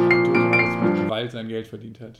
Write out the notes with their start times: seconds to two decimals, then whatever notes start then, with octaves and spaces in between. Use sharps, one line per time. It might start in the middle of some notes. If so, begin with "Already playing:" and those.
Already playing: A#2 F3
0.11 C7
0.35 A#2 F3 D7
0.53 D7
0.59 C7
0.82 G2 F3